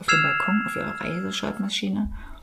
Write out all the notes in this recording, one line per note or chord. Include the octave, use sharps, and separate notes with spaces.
E6 F6 G#6 C7 E7 F7